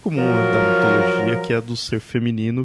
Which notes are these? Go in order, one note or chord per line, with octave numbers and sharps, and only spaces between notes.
F3 F#3 A#4